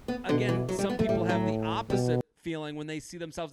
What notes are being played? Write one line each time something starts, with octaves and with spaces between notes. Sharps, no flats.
B3
B2 D3
E3
F#3
G3
B3
A3
A2 G3
F#3
B2 G3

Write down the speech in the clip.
again, some people have the opposite feeling when they see themselves.